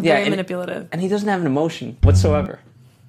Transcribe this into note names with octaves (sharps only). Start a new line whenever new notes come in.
F#2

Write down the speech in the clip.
Yeah, and- manipulative. and he doesn't have an emotion whatsoever.